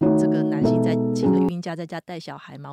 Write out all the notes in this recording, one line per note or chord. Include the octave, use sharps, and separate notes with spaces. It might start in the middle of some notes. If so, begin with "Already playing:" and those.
D#3 A3 D#4 F#4 C#5
B2 G#3 D#4 A4 E5
F#3 C#4 G#4